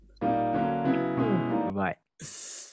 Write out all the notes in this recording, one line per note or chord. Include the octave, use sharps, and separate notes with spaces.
A#2 G3 A#3 D#4
D3 F#3 A#3 C#4
C#3 F#3 B3 E4
B2 G#3 C#4 E4
E3 G3 A#3 D#4